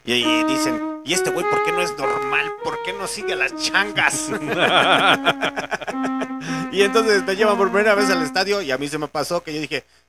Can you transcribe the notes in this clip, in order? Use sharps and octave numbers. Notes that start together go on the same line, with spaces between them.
D#4
F#4
G#4
G#4
A#4
F#4
D#4
D#4
C#4
C4
C4
C4
A#3
C4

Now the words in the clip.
Y ahí dicen, ¿y este güey por qué no es normal? ¿Por qué no sigue a las changas? y entonces me llevan por primera vez al estadio y a mí se me pasó que yo dije,